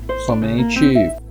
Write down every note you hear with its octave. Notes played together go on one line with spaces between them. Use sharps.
C5
D4
C#3
A#3
C4
E5